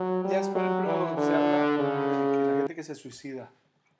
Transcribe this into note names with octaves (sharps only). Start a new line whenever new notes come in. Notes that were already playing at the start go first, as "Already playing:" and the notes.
Already playing: F#3
G3
F#3
E3
D3
C#3